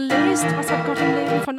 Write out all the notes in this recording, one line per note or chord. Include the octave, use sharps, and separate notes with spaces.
A#2 G3 A#3 D4 F4
A2 E3 A#3
F2 E3 A#3 E4
A2 E3 A#3 E4
E3 G3 A#3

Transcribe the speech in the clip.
lest, was hat Gott im Leben von